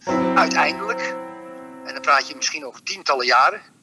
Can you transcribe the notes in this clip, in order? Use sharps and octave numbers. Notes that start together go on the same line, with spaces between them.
F#3 C4 E4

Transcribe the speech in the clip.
uiteindelijk, en dan praat je misschien over tientallen jaren,